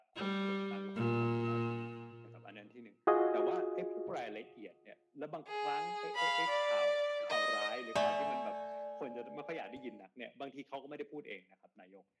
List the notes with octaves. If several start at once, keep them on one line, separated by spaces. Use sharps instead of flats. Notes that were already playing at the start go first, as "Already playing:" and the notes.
G3
A#2
F4 F#4 G#4 D#5
G#4
F5 B5
D5
D#5
A3 D5 G#5